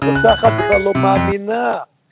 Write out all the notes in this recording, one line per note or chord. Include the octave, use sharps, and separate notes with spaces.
C#3
F#6
F#7
A2
G#4
C#7
C3
F2